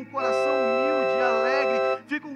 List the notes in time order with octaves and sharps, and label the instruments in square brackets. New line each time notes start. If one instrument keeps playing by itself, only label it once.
[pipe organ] G4 C5 E5 E6